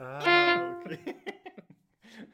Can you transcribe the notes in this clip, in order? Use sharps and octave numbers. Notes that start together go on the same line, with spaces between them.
F4